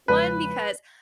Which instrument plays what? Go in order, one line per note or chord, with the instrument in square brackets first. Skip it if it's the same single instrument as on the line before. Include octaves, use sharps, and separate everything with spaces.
[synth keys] E2 C#3 F3 G#3 [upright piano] B4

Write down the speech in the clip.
One, because